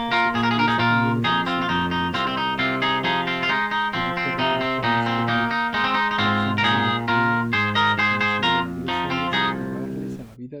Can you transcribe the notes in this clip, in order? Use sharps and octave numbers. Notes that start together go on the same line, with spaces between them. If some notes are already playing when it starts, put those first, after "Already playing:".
Already playing: A#3
F4 A#4
A#2 G#4
A#4
G#4
A#4
D#4 G#4
A#2 F4 A#4
F2 D#4 G#4
C4 F4
F4
F2 D#4
D#4
C2 C4 F4
C4
D#4
C3 C4 F4
D#4 G#4
F3 D#4 G#4
C4 F4
F4
G#3 D#4
D#4
F3 C4
C4
C3 D#4
C4
A#2 D#4
C4
A#3 D#4
D#4
G#3 D#4
C4
D#4
D#4
G#2 C4 F4
A#4
A#2 D#4 G#4
A#2 F4 A#4
G#2 G#4 C5
A#4 D#5
G#2 G#4 C5
G#4 C5
F2 F4 A#4
F3 D#4
C4 F4
C2 D#4 G#4